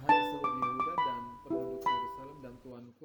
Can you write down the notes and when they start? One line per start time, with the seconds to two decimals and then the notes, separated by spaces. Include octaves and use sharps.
0.09 D4 B4 A5
0.44 D6
0.62 D6
0.80 D6
0.98 B5
1.50 E4 G4 B4
1.86 B5